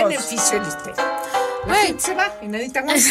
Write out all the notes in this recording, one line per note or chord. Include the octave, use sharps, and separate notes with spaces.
D#3
D3 C4 F#4
C#4 E4 C5
G4 B4 C5
C5
G#3